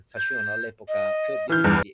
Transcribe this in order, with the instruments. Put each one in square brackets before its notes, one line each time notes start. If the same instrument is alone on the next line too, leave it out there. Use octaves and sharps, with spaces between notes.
[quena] G6
D#5
[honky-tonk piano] E3 G6 [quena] F6
[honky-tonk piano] E2 G2